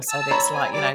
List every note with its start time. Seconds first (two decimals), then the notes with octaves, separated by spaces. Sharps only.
0.09 A5 E6
0.31 C#5 A#5 B5
0.54 C4 G#5
0.74 G3 D5 D6